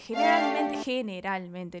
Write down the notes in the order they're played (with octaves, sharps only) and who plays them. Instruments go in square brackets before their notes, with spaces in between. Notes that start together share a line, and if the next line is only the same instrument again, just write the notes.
[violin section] A3 D4 G4 F5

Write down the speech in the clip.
generalmente, generalmente